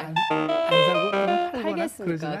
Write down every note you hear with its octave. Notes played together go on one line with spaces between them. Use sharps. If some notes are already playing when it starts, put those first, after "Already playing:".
A5
D#3
E4
C5
D#5
G3
F4